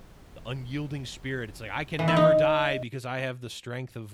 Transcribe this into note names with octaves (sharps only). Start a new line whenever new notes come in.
E3
E4
D#4